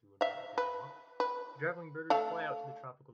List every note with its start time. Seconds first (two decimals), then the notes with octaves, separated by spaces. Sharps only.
0.21 E5 F5
0.58 B4
1.20 B4
2.10 A3 A4 F5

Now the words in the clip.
you would want in Panama. So traveling birders fly out to the tropical